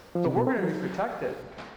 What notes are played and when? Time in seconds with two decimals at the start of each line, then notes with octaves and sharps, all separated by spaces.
0.15 F3
0.26 C3
0.36 B2
0.47 C4
0.58 F#3